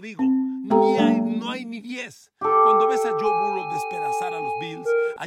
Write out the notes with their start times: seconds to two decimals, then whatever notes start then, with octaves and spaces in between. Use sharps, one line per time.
0.19 C4
0.70 G#3 B3 G4 A4 G5 A#5
0.97 F#3 G#3 A#3 D4
2.41 G4 A4
3.23 G#5
4.85 A#4